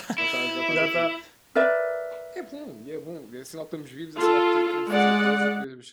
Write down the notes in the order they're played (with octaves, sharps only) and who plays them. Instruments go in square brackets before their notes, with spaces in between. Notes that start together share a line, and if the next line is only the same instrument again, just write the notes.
[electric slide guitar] E4
[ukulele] A#4 B4 D5 E5
[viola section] F4 A4
G#3 D5 F#5